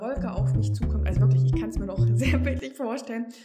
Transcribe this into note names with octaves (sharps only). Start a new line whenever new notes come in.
F#3
C3
G#2
D2
C3
E4
C#4
A#2
E2